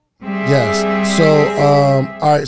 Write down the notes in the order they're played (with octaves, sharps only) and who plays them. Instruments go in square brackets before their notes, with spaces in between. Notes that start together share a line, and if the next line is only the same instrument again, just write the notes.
[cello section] G3 C4 G#4 E5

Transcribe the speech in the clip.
Yes. So, um, all right.